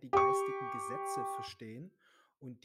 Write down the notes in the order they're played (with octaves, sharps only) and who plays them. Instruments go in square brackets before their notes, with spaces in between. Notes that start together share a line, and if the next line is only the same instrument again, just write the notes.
[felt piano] G4 C#6